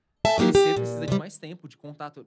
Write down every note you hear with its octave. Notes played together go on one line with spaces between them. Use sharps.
A4 E5 G#5 A5
D#3 F#3 A#3 G4 A#4
G4
A#2
C3 G3